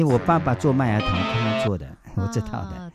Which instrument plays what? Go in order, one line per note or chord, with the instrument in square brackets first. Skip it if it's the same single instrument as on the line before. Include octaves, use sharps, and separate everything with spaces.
[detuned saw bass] F#2
A#1
[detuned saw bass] C4 [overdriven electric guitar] D#5
[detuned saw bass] A3 [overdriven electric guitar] C4 E5